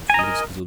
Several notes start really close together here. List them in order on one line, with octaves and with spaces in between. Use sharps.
G#5 A#5 D#5 A#4